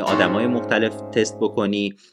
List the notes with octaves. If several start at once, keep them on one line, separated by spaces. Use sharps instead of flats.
G#2 A3 C4 C#4 F4 F#4